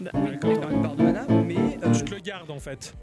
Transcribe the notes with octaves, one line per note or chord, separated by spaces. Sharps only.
C#3 G3 D4
E3 A3 E4 A4
A2 F3 C#4
C#3 F3 A#3 E4
A2 F3 A3 C#4 E4
D3 G3 A#3 E4 G4
A#2 G3 A#3 D4 F4